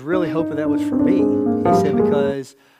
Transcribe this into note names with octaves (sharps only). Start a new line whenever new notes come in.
D#4
D#4
D4
C4
D4
C4
G#3
A#3
F3
G3
A#3
G#3